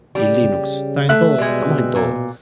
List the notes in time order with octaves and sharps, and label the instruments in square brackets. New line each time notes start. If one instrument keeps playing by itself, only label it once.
[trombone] C#3 [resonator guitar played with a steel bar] G3 G4
[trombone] A3 [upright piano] E5 F#6
[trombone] B2 [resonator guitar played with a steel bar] G3 G#3
[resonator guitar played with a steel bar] A#2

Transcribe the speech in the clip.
y Linux. Está en todo. Estamos en todo.